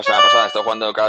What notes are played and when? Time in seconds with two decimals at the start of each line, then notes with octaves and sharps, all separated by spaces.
0.06 C#5
0.12 F#5
0.18 D5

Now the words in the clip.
la semana pasada. He estado jugando Call